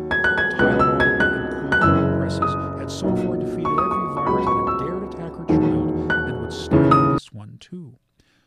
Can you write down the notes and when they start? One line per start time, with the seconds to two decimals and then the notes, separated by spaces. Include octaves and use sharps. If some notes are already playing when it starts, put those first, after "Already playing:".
Already playing: D#2 F#3
0.11 G#6
0.24 F#6
0.38 G#6
0.59 C#2 B2 F#3 F#6
0.79 E6
1.00 G#6
1.20 F#6
1.72 F#6
1.81 F#1 F#2 C#3 E3 E6
2.42 D#6
3.04 B1 A#2 F#3
3.65 C#6
3.78 D#6
3.91 C#6
4.17 C#6
4.26 C#2 B2 F#3 B5
4.47 C#6
4.67 E6
5.49 E1 D#2 D#3 F#3
6.10 F#6
6.71 D#2 C#3 E3
6.91 D#6